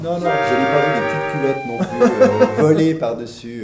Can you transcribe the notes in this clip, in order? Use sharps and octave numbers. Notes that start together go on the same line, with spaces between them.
D#4 G4 A#4 C#5 F5
G5
F#4 A4 C5 G#5
A5
A#5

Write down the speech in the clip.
Non, non. Je n'ai pas vu des petites culottes non plus euh, volées par-dessus.